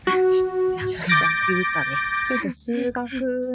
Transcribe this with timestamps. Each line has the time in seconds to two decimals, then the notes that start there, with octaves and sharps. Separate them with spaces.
0.07 F#4
1.09 D6 G6 A6 A#6 D7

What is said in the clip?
じゃあ、じゃあ、言うたね。ちょっと数学